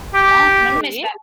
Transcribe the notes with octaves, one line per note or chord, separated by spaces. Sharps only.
G4